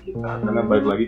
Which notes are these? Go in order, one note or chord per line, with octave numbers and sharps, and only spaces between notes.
A#2
G#3
C#4